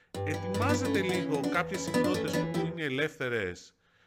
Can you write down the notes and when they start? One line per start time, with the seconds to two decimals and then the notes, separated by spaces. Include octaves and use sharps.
0.14 G2
0.34 E3
0.54 G2 D4
0.62 E4
0.69 B3 D4
0.74 E3
0.85 A3 C#4
0.94 E3
1.09 F#4
1.14 C#3 C#4 E4
1.34 E2
1.44 D4 F#4
1.54 E2
1.74 E2 C#4 E4
1.87 E4
1.94 E2 B3 D4
2.04 D4
2.14 E2 A3 C#4
2.28 C#4
2.33 E3 B3 D4
2.54 E2 E4 G4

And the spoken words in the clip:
ετοιμάζεται λίγο κάποιες συχνότητες που έχουν μείνει ελεύθερες